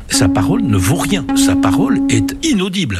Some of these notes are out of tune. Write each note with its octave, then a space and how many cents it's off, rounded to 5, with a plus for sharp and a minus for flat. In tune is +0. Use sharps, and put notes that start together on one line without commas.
C#4 -10
C#4 -15